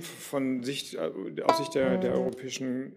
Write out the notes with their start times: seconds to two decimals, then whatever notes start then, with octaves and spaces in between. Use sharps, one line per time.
1.49 E4
1.82 F#3